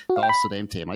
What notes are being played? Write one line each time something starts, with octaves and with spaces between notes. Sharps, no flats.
F#4
F5
G5
B5